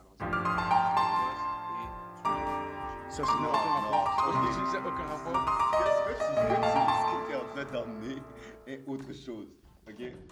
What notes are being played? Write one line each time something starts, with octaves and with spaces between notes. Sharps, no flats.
A1 G2 F3
D6 F6
C6 D#6
A5 C6
G5 A#5
A5 C6
F2 D3 G3 A#5 D6
C6
A#5 D6
A5 C6
G5 A#5
A#5 D6
C6 D#6
C2 C3 G3
A#5 D6
C6 D#6
A#5 D6
D#5
D5
D#5
A#1 A#2 A3 D#5
D#5 G5
F5 A5
G5 A#5
A5 C6